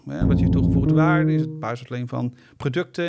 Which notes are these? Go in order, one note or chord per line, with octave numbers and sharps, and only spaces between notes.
A1 F2
D#3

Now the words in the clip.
Hè? Wat is je toegevoegde waarde? Is het alleen van producten?